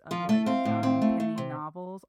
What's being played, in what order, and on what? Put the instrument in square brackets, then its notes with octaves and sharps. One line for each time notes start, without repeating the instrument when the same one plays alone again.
[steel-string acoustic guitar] F3 F4
A3 A4
C4 F5
A2
C4
A3
A3
C3